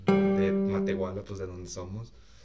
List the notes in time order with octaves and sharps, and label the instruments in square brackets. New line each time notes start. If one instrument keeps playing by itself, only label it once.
[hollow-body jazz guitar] G3